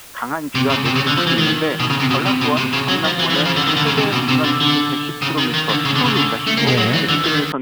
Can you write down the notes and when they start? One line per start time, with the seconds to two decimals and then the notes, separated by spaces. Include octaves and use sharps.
0.55 C3
0.70 C#3
0.85 C3
0.96 C#3
1.07 D3
1.18 F3
1.27 E3
1.38 D#3
1.80 B2
1.90 C#3
2.00 C3
2.11 B2
2.26 C3
2.41 B2
2.57 C3
2.73 C#3
2.89 F#3
3.04 F3
3.19 E3
3.30 E3
3.35 F3
3.45 C#3
3.56 D3
3.67 D#3
3.77 D3
3.87 C#3
3.98 C3
4.13 B2
4.29 C3
4.44 D3
4.60 D3
5.22 C#3
5.38 D#3
5.54 D#3
5.69 D3
5.85 C#3
5.95 D3
6.05 C#3
6.16 D3
6.47 A3
6.57 A#3
6.67 G#3
6.78 F#3
6.93 E3
7.09 D3
7.24 D#3